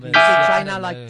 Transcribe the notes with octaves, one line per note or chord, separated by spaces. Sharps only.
E5 G#5 D6 F6 G6 B6